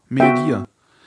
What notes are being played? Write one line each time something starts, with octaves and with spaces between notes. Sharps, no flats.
B3 F#4 E5 G5